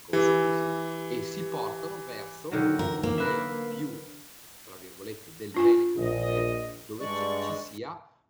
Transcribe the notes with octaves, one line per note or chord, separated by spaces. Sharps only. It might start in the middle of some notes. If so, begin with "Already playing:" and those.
E3 G4
D3 D#3 F#3
A#4
A#3
A#4 B4 E5
D4 F4 G#5
A#1 D#5
G2 G#3 D5 C#6